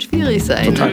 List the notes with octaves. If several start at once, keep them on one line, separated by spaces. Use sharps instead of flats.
G2
E2
D1
A#1 E3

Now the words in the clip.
schwierig sein. Total.